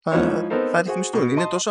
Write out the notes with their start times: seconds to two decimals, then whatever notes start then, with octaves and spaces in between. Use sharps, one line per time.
0.12 G#2 F3 D#4 E4 C5 C#5
0.50 B3 C4 D#4 A4 A#4 C5
0.87 F#4 G#4 C5
1.13 B2
1.37 D#5 A5 C6